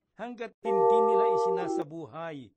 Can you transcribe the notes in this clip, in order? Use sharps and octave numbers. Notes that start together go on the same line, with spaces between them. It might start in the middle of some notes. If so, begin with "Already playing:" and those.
G4 A#4 F5 A5
E4 F#4 G5